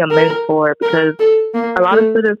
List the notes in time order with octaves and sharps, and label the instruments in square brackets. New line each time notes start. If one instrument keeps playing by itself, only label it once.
[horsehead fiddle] A#4
A#4
A4
A#3
A3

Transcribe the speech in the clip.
a mentor. Because a lot of students